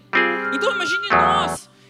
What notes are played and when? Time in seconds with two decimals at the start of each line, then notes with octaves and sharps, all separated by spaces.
0.13 G3 C4 F4 G#4
0.42 F6
1.10 E2 F#3 A3 D#6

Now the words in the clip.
Então imagine nós,